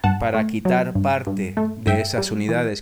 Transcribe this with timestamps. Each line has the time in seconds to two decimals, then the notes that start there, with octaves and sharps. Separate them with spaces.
0.04 G2 F#5 A5
0.34 A3
0.65 F#3
0.95 G2
1.27 G2
1.57 A3
1.87 G2 E5 G5
2.18 G3
2.49 E3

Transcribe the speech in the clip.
para quitar parte de esas unidades